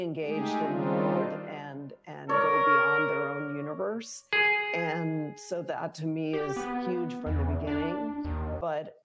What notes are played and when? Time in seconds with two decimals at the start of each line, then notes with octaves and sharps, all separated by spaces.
0.22 G#3 A3 D#4 G4 G#4
0.61 D#3 G3 C4 D4 D#4 F4
2.29 A#4 C#5 D5
4.33 G#4
6.33 G4
6.56 B3
7.26 E2
7.67 D4
8.25 D#2